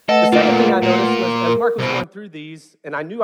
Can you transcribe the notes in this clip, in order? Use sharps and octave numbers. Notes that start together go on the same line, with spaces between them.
A3 A4 B4 D#5 F#5
A#2 D3 F4 A#4
A#2
A#4
C2 B2 C5